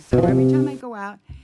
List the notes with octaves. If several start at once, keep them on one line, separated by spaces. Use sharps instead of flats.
B2
E3
F3
C3